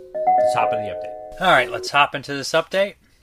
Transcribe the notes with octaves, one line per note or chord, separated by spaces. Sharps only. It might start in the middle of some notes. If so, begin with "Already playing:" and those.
Already playing: F#4 C5
D#5
F#5
D#5
D#4 A4 C5
F#4 A#4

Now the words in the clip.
Let's hop into the update. All right, let's hop into this update.